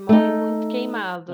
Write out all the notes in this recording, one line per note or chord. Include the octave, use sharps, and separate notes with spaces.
A3 D#4